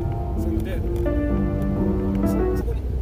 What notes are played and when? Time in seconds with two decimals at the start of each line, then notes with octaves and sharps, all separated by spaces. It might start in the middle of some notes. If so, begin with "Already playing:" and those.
Already playing: F2 C3 E3 F4
0.36 A2 E3
0.82 A#2 F3
1.06 D4
1.29 G2 D3 F3
1.76 G2 D#3 F#3
2.23 G2 E3 E4
2.39 F#4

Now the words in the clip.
そのでそそこに